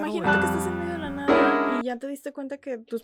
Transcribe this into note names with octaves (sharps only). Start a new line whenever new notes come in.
F2 G3 A5 F#6
G#3 C#4 D4 E4 A#4 F#5